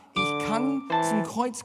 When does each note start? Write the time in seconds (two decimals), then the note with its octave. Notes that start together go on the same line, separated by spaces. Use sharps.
0.17 D3 D6
0.90 E3 C5 A5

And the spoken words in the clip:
ich kann zum Kreuz